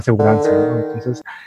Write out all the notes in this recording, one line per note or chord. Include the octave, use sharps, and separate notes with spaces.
D3
D#3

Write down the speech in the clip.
aseguranza, ¿no? Entonces,